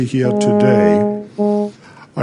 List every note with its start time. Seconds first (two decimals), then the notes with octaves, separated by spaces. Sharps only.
0.24 G#3
1.39 G#3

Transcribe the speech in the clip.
here today, I